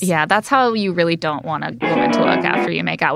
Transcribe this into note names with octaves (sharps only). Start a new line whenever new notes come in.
D#3 A3 G#4 C5 C#5
B3 D4 F#4 B4 D5 G#5
A#3 C#4 D4 E4 A#4
F#3 C4 D#4 E4 F#4 G#4
F3
G3 G#3 B3 C#4 F4